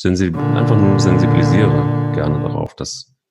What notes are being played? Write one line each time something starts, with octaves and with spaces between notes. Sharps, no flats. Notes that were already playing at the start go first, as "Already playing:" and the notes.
A#2 D3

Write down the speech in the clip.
einfach nur sensibilisiere, gerne darauf, dass,